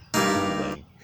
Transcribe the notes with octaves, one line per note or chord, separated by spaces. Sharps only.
G2 G3 A#3 D#4